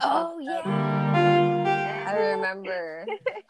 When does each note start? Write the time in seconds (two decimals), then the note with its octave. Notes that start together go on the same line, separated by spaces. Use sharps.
0.63 D3 G3 A#3
1.13 F4
1.64 G4
2.14 A4